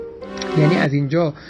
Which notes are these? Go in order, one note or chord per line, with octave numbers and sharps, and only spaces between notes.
G3 C4 F#4